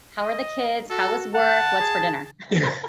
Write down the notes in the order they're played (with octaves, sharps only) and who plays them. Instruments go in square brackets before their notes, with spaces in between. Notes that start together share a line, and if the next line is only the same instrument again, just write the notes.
[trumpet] D#5
[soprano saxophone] F#4 [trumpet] A4
[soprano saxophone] F#5 [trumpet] A5
[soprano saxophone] G#4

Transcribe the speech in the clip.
How are the kids? How was work? What's for dinner?